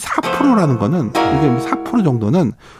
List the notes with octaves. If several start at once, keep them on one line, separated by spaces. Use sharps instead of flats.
F3 A3 B3 C5
G#3 E4 F#4 A#4 D5 F5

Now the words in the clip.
4%라는 거는 예. 이게 4% 정도는